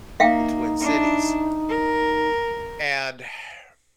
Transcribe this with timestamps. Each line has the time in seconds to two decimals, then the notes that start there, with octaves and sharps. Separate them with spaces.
0.20 A#3 D#4 E5 F5 G5
0.80 D4 E4
1.69 A#4